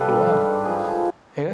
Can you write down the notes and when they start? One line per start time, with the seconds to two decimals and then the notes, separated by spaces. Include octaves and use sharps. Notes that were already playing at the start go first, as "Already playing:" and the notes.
Already playing: G3 A4 B4 F5
0.09 G2
0.28 G#2
0.47 G#2
0.65 F3 G#4
0.84 G#2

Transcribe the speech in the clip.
keluar. Ya